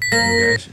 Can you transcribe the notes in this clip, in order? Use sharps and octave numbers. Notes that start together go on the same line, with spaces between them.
B6
A#3 A#6